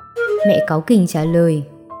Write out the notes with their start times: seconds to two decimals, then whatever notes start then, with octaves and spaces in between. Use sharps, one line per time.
0.16 A#4
0.28 G#4
0.39 D#5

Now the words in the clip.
Mẹ cáu kỉnh trả lời.